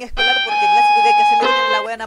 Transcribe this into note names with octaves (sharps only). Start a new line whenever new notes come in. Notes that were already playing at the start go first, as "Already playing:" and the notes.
G5
G#5
C5